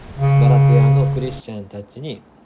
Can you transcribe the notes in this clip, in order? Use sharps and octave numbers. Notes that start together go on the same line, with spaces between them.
C#3